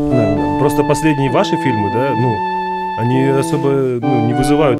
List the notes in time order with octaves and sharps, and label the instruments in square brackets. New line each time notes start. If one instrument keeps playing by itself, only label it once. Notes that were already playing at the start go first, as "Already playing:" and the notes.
Already playing: [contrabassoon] D3
[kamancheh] E5
A5
[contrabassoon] F#3
E3
B2
C#3
D3
E3
F#3
E3
[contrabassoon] D3 [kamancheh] G5
[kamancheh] F#5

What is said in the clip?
Да, да. Просто последние ваши фильмы, да, ну, они особо ну, не вызывают